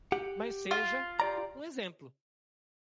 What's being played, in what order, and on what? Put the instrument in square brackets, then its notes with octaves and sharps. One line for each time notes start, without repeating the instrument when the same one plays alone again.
[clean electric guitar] G4 F#5
[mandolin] F4
[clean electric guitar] G4 D5 A#5